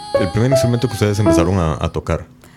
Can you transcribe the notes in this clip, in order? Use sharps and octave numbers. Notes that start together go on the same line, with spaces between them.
C#5
E5
E4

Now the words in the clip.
el primer instrumento que ustedes empezaron a, a tocar?